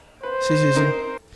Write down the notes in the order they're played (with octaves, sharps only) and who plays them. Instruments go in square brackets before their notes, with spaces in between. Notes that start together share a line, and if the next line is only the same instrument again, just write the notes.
[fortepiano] B4 [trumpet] C5
[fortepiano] C4 D#4 A#4